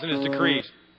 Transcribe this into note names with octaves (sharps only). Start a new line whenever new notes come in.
C#3
C#3